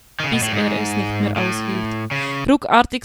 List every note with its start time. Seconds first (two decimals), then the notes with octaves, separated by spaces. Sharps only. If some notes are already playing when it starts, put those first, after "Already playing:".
0.20 D#3
0.24 C#3
0.34 B2
0.43 A2
0.53 G#2
1.36 A2
2.11 C#3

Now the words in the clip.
bis er es nicht mehr aushielt. Ruckartig